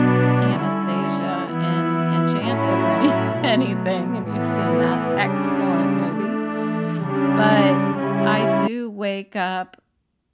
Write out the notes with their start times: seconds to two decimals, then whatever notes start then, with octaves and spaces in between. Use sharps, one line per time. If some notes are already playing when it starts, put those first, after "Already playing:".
Already playing: B2 F#3 B3 D4
0.59 D3 G3 C#4 E4
1.52 E3 B3 E4
2.44 A2 F#3 C#4 E4
3.37 B2 F#3 A3
4.29 A2 E3 B3
5.22 C#3 G3 D4
6.14 E3 A3 D4
7.06 C#3 G3 D4
7.98 C#3 G3 C#4 E4